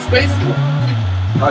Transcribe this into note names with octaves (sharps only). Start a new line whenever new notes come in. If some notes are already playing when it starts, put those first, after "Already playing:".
F#2
F#2
G2
C#3
C#3
D3
B2
A2
F#2
A2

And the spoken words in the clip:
space for? I